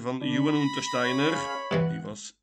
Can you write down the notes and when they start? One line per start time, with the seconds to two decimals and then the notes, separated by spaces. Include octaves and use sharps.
0.21 D3 D4 B5
0.55 A#6
0.95 C#5
1.31 C#4 G#4 F5
1.71 G2 C3 E3 F#5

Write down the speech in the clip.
van Johan Untersteiner. Die was